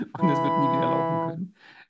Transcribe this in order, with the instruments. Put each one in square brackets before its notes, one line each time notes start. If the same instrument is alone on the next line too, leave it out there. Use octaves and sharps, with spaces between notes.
[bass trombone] E3 [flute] B5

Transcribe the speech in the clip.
und es wird nie wieder laufen können.